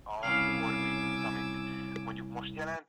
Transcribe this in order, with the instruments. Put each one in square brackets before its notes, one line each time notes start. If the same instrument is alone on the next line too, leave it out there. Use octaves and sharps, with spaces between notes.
[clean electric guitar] C2 C#3 F5 [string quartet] G#5 D6 E6